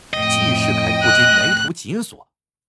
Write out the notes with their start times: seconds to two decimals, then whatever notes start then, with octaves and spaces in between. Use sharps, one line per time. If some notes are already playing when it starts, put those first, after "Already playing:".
0.13 F2 A2 D#5 G5
1.02 F#6